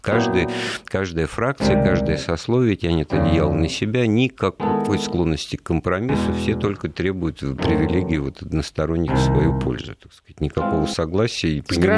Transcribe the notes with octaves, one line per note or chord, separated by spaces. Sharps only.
A#2 F#3 B3 E4 G4
C#2 C3 D#3 G3
F2 C#3 E3 G3
D#3 G#3 B3 E4 A4
E2 B2 G#3
F#2 D#3 F#3 A3 C4
C2 C3 D#3
E3 G#3 C4 F4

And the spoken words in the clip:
Каждый, каждая фракция, каждое сословие тянет одеяло на себя, никакой склонности к компромиссу, все только требуют привилегий вот односторонних в свою пользу, так сказать, никакого согласия и понимания.